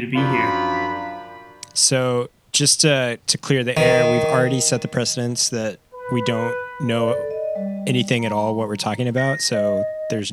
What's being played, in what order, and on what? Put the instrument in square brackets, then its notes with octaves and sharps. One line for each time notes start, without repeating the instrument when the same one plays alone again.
[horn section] F#2 F3 D4 F4 B5
[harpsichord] D#3
[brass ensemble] B4
[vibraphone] D5
A4
D#5
G3
A#5
[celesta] A#6
D#5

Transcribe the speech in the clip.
to be here. So, just to, to clear the air, we've already set the precedence that we don't know anything at all what we're talking about. So, there's